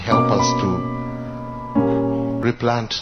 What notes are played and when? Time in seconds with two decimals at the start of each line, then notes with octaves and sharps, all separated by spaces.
0.11 B2 A#3 C#4 D6
0.39 B5
1.75 A#2 G3 A#3 C#4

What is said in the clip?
help us to replant,